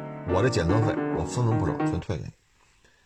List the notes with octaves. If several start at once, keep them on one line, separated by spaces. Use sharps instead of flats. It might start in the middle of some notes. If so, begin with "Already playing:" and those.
Already playing: D3 F#3 A3 C4 D#4
C3 F3 A#3 D4
D3
D#3
D3
G2 D#3 F#3 A#3 C#4
D#3
D3
D#3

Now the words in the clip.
我这检测费我分文不少，全退给你，